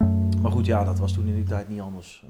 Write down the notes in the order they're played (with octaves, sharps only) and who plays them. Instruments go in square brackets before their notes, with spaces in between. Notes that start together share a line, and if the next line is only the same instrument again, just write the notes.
[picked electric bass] F#2 A3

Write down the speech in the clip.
maar goed, ja, dat was toen in die tijd niet anders.